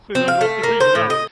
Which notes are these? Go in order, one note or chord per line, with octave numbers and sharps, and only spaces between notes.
C4
F5
A3
A#3
C5
A2
D#5